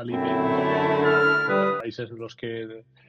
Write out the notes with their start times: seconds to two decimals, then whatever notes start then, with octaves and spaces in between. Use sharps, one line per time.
0.12 F#2 D3 A3 C4 E4
0.65 A5
1.04 A4 F6
1.49 G3 B4 D#6